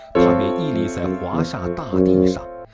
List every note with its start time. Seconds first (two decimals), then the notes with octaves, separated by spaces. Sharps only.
0.15 F2 C4 F4 A4 C#5
0.73 F2
1.03 F#2
1.33 E2
1.62 F2
1.92 F#2